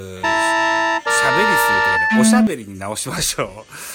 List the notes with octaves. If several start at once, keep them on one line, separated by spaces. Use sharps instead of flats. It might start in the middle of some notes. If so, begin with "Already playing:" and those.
E4 A5 A#5
A#4 D5 A5 A#5
A3